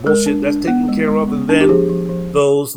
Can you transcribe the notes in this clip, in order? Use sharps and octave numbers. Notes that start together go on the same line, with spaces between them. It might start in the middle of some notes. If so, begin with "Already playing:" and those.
G#3 A#4
D4
D4
B3
G#3
G#3
B3
D4
G4
F3 G#4
F3
F3